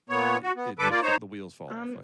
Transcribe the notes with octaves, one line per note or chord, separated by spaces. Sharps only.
A#2 B3 C#5
F#4
B3
G2 D3 A4 B4 D6
A#3 F4 D5
D#4 C5 C#5